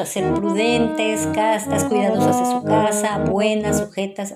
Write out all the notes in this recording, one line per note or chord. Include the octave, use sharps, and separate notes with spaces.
E2 D#3 F#4
E4
E4
D#4
E2 D#3
F#2 D#3
F#2 D#3 C#4
B3
A3
G#2 D#3 B3
G#2 D#3 G#3
E2 D#3 G#3
A3
A3
E2 D#3 G#3